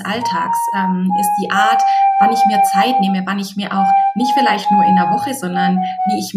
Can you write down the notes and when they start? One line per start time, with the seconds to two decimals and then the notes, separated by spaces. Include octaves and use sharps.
0.21 A#5
0.34 B5
0.47 A#5
1.10 G#5
1.55 G5
3.77 G5
4.21 G#5
4.65 G#5
5.54 G5
5.76 F#5
5.98 F#5